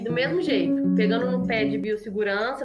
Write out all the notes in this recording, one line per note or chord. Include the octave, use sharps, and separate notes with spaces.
E3
E3
C#4
C#4
F#3
C#4
F#3
C#2
C#4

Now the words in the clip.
do mesmo jeito, pegando no pé de biossegurança